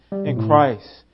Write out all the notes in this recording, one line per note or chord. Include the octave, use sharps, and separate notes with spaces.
G3
B2
A2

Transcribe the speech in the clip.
in Christ,